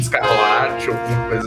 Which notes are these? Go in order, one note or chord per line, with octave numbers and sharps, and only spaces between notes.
A#3 F4 G#4 C5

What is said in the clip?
escarlate, alguma coisa